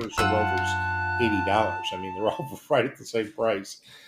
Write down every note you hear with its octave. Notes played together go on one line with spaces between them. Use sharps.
F#2 D4 F4 F#5 A5 E6 F#6